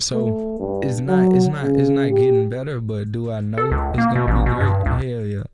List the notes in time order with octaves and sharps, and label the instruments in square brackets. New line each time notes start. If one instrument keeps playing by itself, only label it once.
[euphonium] A3
G2
F#3
C#3
G4
[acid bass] A4
C#2
A#3
B2
A1
B2
G2
C#2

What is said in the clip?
So it's not it's not it's not getting better, but do I know it's gonna be great? Hell yeah.